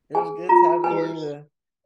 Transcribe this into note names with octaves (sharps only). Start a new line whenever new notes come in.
G#4 G#5
F4 A#5
B4 G#5